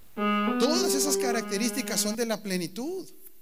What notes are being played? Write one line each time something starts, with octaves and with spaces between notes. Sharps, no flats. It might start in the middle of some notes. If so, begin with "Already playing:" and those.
G#3
B3
G3
G3
G#3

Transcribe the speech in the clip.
Todas esas características son de la plenitud,